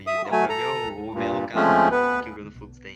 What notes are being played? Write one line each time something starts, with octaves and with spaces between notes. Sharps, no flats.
E5 D#6
F#3 A3 G#5
A4 A#5
G2 A#2
F3 G#3 A3 C4 C#4
B3 B4